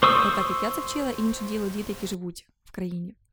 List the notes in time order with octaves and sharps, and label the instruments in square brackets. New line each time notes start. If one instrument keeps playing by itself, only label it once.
[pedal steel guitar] C5 C#6 D#6 E6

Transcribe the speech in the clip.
отак як я це вчила, і інше діло діти, які живуть в країні.